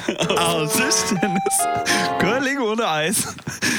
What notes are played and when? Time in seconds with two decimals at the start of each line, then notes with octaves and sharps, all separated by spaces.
0.22 E2 A3
0.71 F#3
1.17 G5
1.59 D#2 G#4 F5
1.89 C2 F2 C#4 F4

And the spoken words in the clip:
aus. Tischtennis, Curling ohne Eis,